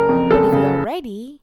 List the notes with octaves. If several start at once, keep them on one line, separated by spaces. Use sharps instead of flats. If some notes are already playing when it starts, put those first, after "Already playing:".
Already playing: F#1 A#4
F2
F#1 A4
C#3